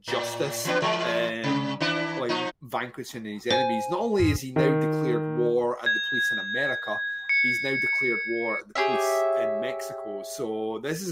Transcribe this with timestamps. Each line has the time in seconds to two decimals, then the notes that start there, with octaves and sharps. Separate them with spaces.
0.08 A2
0.65 E3 B3 D4
0.82 E3 G#3 A#4
1.44 C3
1.80 D#3 D4 E4
2.29 F3 D#4
3.51 C5 G#5
4.19 F2 G#2
4.56 D#3
5.86 G#6
7.29 C#7
8.75 G4 G#4 C#5 E5